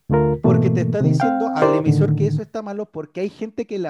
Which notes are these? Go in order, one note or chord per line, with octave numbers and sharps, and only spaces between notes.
D2 D3 A3 F4 A#4
G#2 B2 E3 A3 A#3
C3 D#3
C4 F5 G5
E4 G4 A#4 C5 D5
A2 D3 D#3